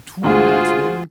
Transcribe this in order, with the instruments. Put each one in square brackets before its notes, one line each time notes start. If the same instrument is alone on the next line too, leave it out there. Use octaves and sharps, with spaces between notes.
[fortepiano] D2 G2 G#3 [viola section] F4 G#4 [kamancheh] F#4 C5